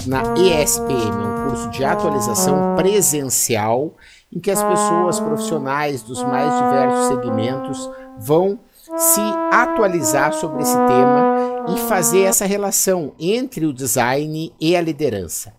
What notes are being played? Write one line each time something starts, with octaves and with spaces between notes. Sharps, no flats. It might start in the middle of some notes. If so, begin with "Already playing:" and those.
A#3
A#3
G#3
F#3
G#3
A3
B3
C4
E4
D#4
B3
A#3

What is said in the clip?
na ESPM, é um curso de atualização presencial em que as pessoas profissionais dos mais diversos segmentos vão se atualizar sobre esse tema e fazer essa relação entre o design e a liderança.